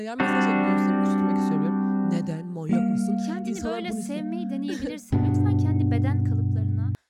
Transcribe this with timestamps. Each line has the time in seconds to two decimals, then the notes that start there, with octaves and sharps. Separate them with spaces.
0.20 G3 C4 D4 F#4
2.69 G3 A#3 F5
5.12 G2 B2 B3 D4